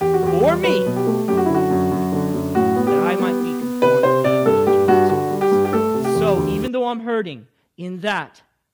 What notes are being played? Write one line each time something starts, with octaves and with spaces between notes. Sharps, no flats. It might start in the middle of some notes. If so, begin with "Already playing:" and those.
E2 G4
F#4
E2 G4
G3
F#3 B4
B2
G4
A3
F#2 G4
F#4
D3 E4
F#4
F#2
F#2
D3
F#2
A2 F#4
B3
G4
G3
B3
B3
B3
C3 B4
C3 C5
C3 D5
G2 A4
G2 G4
G2 F#4
D3 F#4
G3
G4
G2
G4
A3 A4
C3
G4
E2
D2